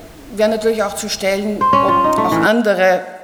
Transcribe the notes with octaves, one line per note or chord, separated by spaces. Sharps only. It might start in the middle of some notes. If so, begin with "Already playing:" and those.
C5
C#4
F4
D#4
A3
E3